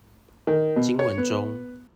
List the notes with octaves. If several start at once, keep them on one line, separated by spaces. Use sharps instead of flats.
D#3
B2
C#5
B3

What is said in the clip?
经文中，